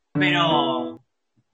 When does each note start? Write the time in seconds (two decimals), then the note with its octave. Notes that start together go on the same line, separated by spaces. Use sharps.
0.15 D3
0.50 B3 E4